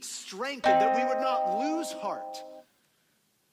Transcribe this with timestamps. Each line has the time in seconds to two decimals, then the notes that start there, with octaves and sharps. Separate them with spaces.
0.64 C4 D#4